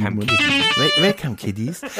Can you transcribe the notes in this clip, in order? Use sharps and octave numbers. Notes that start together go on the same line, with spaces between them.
E5
D4
C#4
A4
D5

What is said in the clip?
Welcome. Kiddies. Wel welcome, Kiddies.